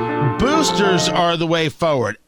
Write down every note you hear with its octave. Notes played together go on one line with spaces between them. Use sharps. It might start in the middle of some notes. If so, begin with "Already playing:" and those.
Already playing: A#2 A4
D4
A#2
G3
F3 A4
F3 A4
D#4 F5
D3 D#5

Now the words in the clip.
Boosters are the way forward.